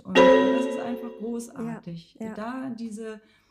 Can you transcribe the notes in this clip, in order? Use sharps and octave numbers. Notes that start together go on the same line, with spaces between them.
C4 F#4 A4 C5 C#5 B5